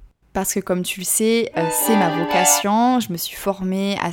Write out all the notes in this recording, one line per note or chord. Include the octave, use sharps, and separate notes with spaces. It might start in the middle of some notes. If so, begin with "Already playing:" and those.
D#4 B4 A5
D4 G4 G#4 D5 B5
D5 F5 F#5 G#5 A5 B5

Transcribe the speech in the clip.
Parce que comme tu le sais, euh, c'est ma vocation, je me suis formée à